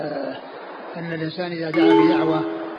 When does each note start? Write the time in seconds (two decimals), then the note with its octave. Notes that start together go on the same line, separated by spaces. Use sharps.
1.74 E4
1.82 G#4
1.90 A5
1.99 D#4